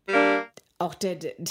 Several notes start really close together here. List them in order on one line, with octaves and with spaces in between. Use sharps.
G3 A#3 D4